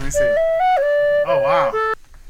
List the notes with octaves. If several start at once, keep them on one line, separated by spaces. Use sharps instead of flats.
D5
E5
F#5
C#5
D5
C#5
A4